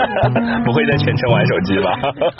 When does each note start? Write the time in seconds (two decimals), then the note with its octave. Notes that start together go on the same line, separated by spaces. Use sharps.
0.23 B2
0.36 A#3
0.92 G#2 D3
1.29 B2 D#3 F#3